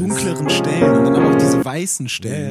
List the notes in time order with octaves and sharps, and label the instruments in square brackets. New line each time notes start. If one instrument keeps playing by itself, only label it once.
[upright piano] C3
F3 G#3 C#4 G#4
[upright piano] C3 [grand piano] A#3 C#4
[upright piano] F3 G#3 C#4 G#4